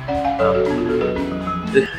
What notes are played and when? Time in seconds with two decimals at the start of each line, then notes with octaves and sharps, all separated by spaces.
0.08 C#4 D5 F#5
0.24 C#4 F5 G#5
0.39 F#3 A4 C#5
0.54 F#3 F#4 A4
0.66 B3 D4
0.78 F4
0.86 B3 F#4 A4
1.01 F#3 G#4 B4
1.16 C#4
1.32 F#3
1.47 F3
1.63 A3